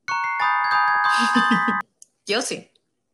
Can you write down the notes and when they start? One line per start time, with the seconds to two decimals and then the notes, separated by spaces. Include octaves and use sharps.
0.08 A#5 C#6 F#6 C#7
0.24 C7
0.40 G#5 B5 D#6 G6 A6
0.64 G#6
0.71 G#5 B5 D#6 G6
0.88 G#6
1.04 C6 D#6 G6
1.35 C6 D#6 G6 A6
1.52 B6